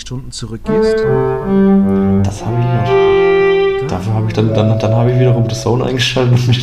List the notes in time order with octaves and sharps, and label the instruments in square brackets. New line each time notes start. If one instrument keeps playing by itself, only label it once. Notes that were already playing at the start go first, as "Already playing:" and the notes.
[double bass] A3
C3
G3
G2
[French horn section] F3
[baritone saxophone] G4
[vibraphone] C#5 E5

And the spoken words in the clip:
Stunden zurückgehst? Das habe ich nicht ausprobiert. Da Dafür habe ich dann, dann, dann habe ich wiederum das Zone eingeschaltet und mir